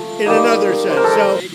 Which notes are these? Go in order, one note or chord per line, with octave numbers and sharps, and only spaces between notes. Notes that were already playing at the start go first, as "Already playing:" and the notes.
Already playing: A3 F4
G3 A#3 D#4
C5
A#4
A4
A#4